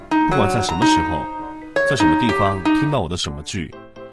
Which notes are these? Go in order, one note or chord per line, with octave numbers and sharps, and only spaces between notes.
D#4
F#3
A#5
D#4
C#5
D#4
G4
D#4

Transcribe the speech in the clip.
不管在什么时候，在什么地方听到我的什么剧，